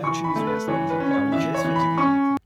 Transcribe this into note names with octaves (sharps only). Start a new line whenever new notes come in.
E3 C#6
B5
A3
B4
E3 C#5
B4
C#4
C#5
E3 E5
C#5
E3
B5
C#4 C#6